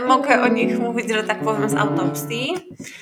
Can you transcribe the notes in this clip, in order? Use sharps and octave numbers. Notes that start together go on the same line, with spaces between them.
D4
C#4
B3
A3
F#3
D3
C#3
D3
D3
E3
D3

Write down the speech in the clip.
mogę o nich mówić, że tak powiem, z autopsji.